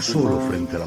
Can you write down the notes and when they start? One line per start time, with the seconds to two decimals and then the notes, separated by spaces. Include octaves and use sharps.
0.08 A#2
0.13 G2
0.19 D3
0.25 C3